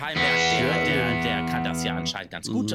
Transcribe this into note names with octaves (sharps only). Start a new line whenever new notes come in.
E2 B3